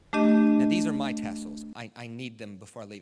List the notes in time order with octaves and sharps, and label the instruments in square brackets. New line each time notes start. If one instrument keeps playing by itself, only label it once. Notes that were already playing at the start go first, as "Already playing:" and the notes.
[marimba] A3 D4 G4 D#5